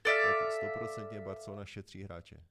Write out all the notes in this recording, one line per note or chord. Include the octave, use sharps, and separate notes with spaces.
A4 D5 E5 F5